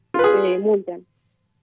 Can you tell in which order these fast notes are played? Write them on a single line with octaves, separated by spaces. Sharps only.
F4 B4 G#4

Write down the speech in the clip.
te multan.